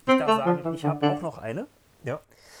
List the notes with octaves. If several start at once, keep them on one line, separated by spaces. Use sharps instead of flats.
C4
A3
F3
E3
D3
D3